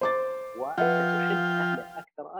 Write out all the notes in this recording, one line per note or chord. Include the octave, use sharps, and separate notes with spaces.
C5 D6 A6
F3 F4 B4 E5 F#5 G5